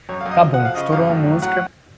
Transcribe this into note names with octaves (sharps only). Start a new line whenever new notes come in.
F#2 C#5
F5
F#2
D#5
F3
F#5
F3
F5
C#3 D#5
F#2 F5
A2
F#3
F#3 F#5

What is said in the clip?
tá bom, estourou uma música,